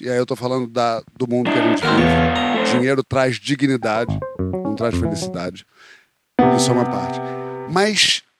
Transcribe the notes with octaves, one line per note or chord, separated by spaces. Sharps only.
D4 E4
D#2 C4 F#4 A#4
E2 B3 F4 C#5
A#5
A3 C4
G5
B4
G#1
C5
F#2
F#3
C#4
E5
F2
E3
F#3
C3 B3